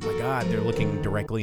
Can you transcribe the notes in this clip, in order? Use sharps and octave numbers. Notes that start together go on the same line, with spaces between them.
F#4 A4 A#4
F3 A3 A#4 B4
D3 D#3